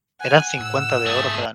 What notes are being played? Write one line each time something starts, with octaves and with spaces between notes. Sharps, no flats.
F#5 G#5
A2 E6
G#2 A3 G#4